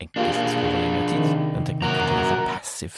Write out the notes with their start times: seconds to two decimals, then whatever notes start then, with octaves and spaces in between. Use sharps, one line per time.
0.16 A#3 D4 F4 G4 G#4 F5
1.14 C3 D#3
1.82 A#2 F#3 A#3 F#4 A#4 A#5